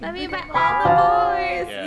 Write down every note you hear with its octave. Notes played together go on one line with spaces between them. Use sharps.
C#7
G#5 B5 D6 D#6 F6
F4 F#4 C5 F5 A5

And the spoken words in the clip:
let me invite all the boyfriend." boys. Yeah.